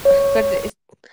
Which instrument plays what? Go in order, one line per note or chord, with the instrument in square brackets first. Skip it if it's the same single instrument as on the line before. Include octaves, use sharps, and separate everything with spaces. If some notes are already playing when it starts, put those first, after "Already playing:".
[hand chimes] C#5